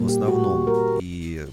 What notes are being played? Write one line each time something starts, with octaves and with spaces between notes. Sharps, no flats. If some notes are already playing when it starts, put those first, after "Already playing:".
Already playing: A#2 G3 A#3
G4
F#4
A#4